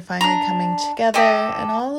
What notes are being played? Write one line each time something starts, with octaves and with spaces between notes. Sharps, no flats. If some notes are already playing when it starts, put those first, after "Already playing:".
D4 A#5
G4 A4 D#5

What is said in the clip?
finally coming together, and all